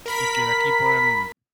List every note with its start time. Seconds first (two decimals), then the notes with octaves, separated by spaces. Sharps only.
0.06 A#4 B5 B6